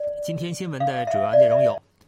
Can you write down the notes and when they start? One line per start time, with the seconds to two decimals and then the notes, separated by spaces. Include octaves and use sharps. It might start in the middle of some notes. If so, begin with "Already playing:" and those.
Already playing: D5
0.80 F5
1.07 E5
1.33 D5
1.51 E5